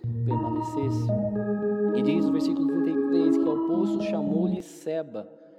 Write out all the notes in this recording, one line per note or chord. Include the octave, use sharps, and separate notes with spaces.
A#2
D#4
D#4
A#2
G#3
G#4
G#3
D#4
C#4
C#4
G#4
C#4
E4
E4
G#3
G#3
F#3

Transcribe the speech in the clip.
permanecesse. E diz no versículo 33 que ao poço chamou-lhe Seba.